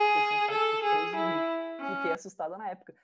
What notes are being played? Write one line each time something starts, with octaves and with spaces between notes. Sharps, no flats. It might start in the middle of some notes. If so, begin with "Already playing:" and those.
Already playing: G#4
A4
G#4
E4
C#4